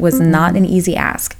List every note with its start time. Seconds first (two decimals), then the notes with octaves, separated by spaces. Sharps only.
0.12 C4
0.20 E3
0.28 F3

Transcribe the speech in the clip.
was not an easy ask